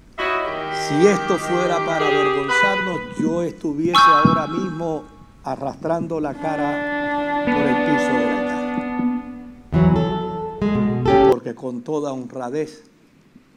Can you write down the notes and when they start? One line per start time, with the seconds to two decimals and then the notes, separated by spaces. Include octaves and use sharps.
0.18 D#4 E4 F#4 C#5 D#5 E5
0.46 D#3 G4
2.00 G4 G#4
2.49 B4
3.94 G#5 C#6 E6 F6 G6
6.38 D4
7.47 B3
9.73 E2 E3 F#3
9.96 A4
10.62 G#3
10.75 B2
11.06 C#4 G4 A4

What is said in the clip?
si esto fuera para avergonzarnos, yo estuviese ahora mismo arrastrando la cara por el piso del altar. Porque con toda honradez